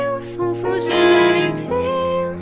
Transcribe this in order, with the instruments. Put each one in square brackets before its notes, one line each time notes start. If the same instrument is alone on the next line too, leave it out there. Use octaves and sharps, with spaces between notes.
[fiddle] G#3 E4 [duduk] F4